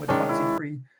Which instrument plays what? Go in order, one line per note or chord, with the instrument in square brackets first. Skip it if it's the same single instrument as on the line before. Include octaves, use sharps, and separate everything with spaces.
[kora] D#3 G#3 C#4 [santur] D4
[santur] E4